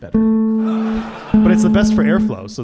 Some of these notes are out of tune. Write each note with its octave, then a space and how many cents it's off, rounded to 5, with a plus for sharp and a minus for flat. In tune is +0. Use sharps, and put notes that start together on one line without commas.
A3 +5
A3 -35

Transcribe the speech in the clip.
better. Sure. but it's the best for airflow. So